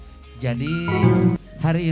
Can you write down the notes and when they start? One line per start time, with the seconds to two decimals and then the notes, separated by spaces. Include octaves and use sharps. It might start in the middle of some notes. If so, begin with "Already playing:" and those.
0.67 F6
0.88 G#2 G#3 F#4 B5 C#7
1.03 A#2 F3 F#3 E4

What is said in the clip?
Jadi hari